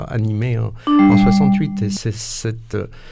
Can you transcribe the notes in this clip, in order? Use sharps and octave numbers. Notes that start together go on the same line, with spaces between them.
D4
G3
G3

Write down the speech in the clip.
animés en, en 68. Et c'est cette euh,